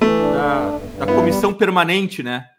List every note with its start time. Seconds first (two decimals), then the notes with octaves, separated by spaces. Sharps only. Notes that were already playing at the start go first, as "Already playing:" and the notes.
0.01 E3 A3
0.20 D4
0.38 D4
0.55 G2
0.73 G2
0.89 G2
1.08 B3 E4
1.26 G3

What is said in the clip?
da, da comissão permanente, né?